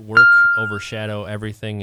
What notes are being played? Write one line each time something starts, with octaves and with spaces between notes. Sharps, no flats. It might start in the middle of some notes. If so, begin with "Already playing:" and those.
F6